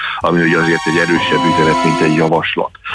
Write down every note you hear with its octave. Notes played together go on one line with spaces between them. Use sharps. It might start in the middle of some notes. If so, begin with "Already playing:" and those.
G5 A#5 C#6
C4 F4 E5 B5 C#7